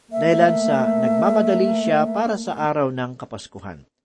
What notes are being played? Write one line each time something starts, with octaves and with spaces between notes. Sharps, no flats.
A3 A#3 E5